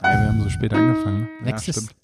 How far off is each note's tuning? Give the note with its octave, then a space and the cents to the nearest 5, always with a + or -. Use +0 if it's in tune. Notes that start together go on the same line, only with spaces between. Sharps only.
F#5 +25
D#4 +30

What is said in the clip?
Ja, wir haben so spät angefangen. Ne? Nächste, ja,